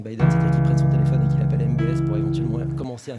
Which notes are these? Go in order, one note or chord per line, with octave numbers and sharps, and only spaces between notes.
C#2 E3
E4